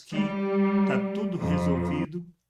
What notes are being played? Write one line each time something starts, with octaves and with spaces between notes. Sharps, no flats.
G3
F2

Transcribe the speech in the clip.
que está tudo resolvido